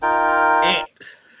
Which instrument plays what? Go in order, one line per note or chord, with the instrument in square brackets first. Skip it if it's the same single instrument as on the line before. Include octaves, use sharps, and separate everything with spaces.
[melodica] D#4 F4 A#4 G5